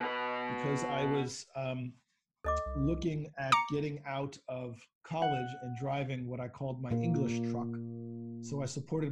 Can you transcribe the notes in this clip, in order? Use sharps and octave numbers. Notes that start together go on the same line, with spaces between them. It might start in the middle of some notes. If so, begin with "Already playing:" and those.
B2 B4
D2 A4 D#5 D6
C2
A#5 D6 C#7
F#5
A#2 A#3